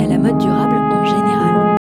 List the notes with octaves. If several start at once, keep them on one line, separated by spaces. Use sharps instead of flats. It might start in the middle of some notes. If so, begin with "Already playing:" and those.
Already playing: D2 D#3 G#3
C3
D#3 G#4
D2
G#3
C3
G#3
A2
A2
F3
G#3